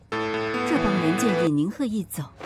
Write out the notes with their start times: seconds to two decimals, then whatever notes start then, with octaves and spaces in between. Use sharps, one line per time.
0.12 A2 A4
0.34 A2
0.54 B3
0.76 E3
0.97 A2
1.18 A2
1.29 B4